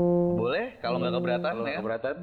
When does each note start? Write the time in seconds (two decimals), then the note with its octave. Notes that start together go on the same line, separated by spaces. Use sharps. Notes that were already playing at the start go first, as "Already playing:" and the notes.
Already playing: F3
0.86 F3